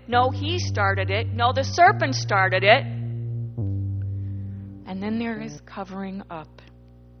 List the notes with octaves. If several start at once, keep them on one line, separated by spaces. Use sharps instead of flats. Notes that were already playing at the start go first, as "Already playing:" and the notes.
G2
A#2
A#2
G2
D3